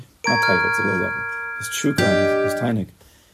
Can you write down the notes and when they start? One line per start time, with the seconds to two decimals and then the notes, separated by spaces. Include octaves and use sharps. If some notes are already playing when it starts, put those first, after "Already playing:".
0.24 A#4 A#5 C#6 G#6 D7
0.43 F6 D7
1.98 D4 G4 D5 D#5 G6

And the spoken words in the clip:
not taiva, it's a low level, his chuka and his, his tainik.